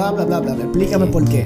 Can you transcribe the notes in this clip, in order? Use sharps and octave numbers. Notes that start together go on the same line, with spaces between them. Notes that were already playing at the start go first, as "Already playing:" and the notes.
Already playing: F3
G#3
C#3
A#3
F4
C#3
G#3
A#1
A#2